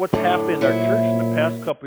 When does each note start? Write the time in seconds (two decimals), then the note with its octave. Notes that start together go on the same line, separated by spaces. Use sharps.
0.13 F#2 A2 D3
0.61 A#2 F#3 E4 C5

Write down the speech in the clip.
what's happened in our church in the past couple